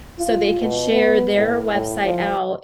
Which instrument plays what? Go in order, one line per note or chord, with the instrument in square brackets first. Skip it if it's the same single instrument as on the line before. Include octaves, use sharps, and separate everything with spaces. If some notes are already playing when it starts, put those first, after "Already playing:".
[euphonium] F4
B2
B3
A2
A2
F3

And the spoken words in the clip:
so they can share their website out.